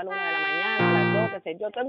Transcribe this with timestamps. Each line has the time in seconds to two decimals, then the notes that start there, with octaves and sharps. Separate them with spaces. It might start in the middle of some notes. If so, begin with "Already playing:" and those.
0.12 G4
0.79 A#2 F3